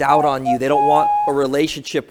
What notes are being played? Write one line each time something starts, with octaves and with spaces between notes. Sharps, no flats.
G#5
F#5
F5
G#5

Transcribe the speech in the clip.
out on you, they don't want a relationship